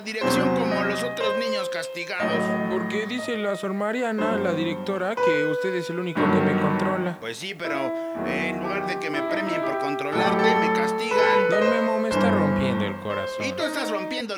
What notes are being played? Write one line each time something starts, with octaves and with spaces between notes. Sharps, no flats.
E2 C3 F#3 C5
D#5
C5
A1 A2 F#3 D#5
D#5
G1 G2 F#3 C5
B4
G1 G2 D#3 F#3
E4
E2 D#3 F#3
G4
E4
D#4
E4
G4
A1 A2 F#3 A4
G4
A4
B4
A4
B4
D#5
C5
G1 G2 E3 C5
C5
D#4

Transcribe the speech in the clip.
dirección como los otros niños castigados? Porque dice la Sor Mariana, la directora, que usted es el único que me controla. Pues sí, pero eh, en lugar de que me premien por controlarte, me castigan. Don Memo me está rompiendo el corazón. Y tú estás rompiendo